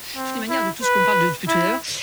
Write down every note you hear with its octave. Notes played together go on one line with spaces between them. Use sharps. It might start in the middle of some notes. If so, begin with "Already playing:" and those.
C4
E4
B4
E4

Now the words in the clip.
De toutes les manières, de tout ce qu'on parle depuis tout à l'heure,